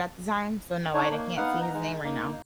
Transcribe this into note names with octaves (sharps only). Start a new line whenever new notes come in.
D4 D#4 C#5
A#3
B3 D#4 F5 F#5
A#5
G#3 D#4
A#3 D#4